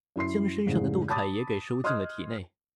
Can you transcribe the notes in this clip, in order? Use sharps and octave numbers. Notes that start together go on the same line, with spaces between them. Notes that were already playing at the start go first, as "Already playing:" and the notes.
F#2 E4 C6 C7
F1 G#2 C#3 E3
A5 B5 D6 D#6 A6
D#5 C6 D#6 F6 F#6 G#6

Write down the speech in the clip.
将身上的斗铠也给收进了体内，